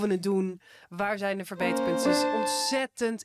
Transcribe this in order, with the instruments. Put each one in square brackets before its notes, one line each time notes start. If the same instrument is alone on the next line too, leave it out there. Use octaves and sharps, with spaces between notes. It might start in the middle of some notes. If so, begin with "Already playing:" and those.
[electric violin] A#3 C#4 [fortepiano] A#4 [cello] C5
[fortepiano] D4 [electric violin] A5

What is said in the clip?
we het doen. Waar zijn de verbeterpunten. Ze is ontzettend